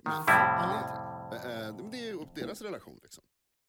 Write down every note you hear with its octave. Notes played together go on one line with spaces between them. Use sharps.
D#3
F2 A2 C3 G3 C4 E4